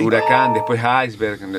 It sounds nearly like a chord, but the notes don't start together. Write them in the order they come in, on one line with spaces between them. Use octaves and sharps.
D#5 D6 A4 A5 A#5